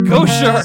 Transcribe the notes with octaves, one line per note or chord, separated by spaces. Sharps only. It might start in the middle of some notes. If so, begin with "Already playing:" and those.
Already playing: F#3 A#3
E3
C#3 A#3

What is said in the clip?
Go shark.